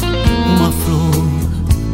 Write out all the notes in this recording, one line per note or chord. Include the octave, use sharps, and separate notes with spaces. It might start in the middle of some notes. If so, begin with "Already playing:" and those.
F4
C5
A#3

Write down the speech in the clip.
uma flor.